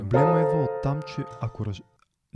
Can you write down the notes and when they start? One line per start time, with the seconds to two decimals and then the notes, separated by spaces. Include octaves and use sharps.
0.13 A4 C5 F5 A5 A#5 D#6